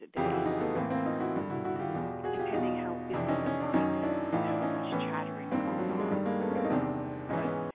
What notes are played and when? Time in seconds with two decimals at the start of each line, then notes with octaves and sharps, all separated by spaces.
0.16 F2 C#3 E3 F4 G4
0.31 E4 F#4
0.45 D#4 F4
0.60 A3 B3
0.75 A2 E3 A#3 C4
0.90 A#3 C4
1.06 D#4 F4
1.20 E4 F#4
1.36 G2 D3
1.50 E4 F#4
1.64 E4 F#4
1.76 F#4
1.79 F4 G4
1.94 E2 B2
2.24 F#4 G#4
2.34 G#4
2.39 F4 G4
2.54 E2 B2 D#4 F4
3.13 F2 C3 E3 D4 E4
3.28 C#4 D#4
3.46 C#4
3.60 D4
3.74 F#2 D#3 C#4 D#4
4.02 D4 E4
4.32 A2 E3 D#4 F4
4.47 D4 E4
4.62 C#4 D#4
4.92 A2 E3 B3 C#4
5.51 G2 D#3 A#3 C4
5.67 F3
5.79 F#3
5.89 G3
5.99 G#3
6.10 G2 D#3 G3 A3
6.26 G#3 A#3
6.40 A3 B3
6.50 C#4
6.55 A#3 C4
6.65 D#4
6.70 E2 C3 D#3 C4 D4
7.29 G#2 E3 C#4 D#4
7.44 B3 C#4